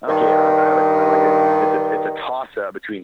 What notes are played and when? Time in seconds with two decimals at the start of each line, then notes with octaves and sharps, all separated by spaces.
0.08 G2 D#3